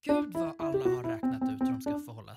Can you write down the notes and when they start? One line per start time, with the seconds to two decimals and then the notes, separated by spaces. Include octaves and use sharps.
0.09 D4
0.35 E4
0.60 E4
0.74 G4
0.85 F#4
1.04 E4
1.23 C4
1.41 C4
1.61 C4
1.86 D4